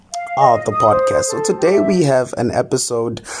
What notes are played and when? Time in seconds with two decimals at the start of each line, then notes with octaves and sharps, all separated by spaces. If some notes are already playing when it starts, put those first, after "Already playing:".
0.11 F5
0.38 D#5
0.72 D#6
0.89 C5
1.27 A4
1.57 G4
1.71 E5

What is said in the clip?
of the podcast. So today we have an episode